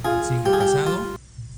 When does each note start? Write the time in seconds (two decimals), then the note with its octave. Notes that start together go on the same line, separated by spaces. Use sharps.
0.04 F4 G#4
0.45 G3 G4
0.53 G#4
0.61 G4
0.86 G3 F4